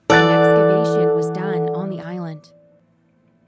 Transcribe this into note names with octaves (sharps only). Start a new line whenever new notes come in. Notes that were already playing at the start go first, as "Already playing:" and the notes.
E3 A4 D5 F#5 F#6 A6